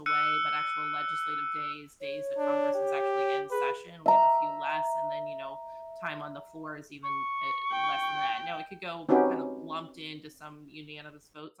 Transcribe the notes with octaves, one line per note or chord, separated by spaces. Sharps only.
E6 F#6 C#7 D#7
C#5
D4
G4
G#4 B4
E5 A#5
C#6
G5
C4 C#4 D#4 F#4 G4 B4